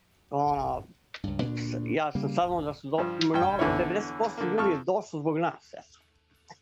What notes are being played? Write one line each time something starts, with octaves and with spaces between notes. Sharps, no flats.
C#2 G2
D2 A#2 A3 D4
C#3 G3 A#3
G2 F3
G2 G5
E2 D3 E3 E4 C#5
D3 A#3
F2 A4 C#6 F6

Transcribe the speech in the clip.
ono, ja sam saznao da su do, mnogo, 90% ljudi je došlo zbog nas, eto.